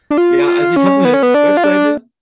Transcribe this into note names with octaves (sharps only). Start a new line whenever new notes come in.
D4
F4
F4
C#4
B3
C#4
B3
D4
F4
D4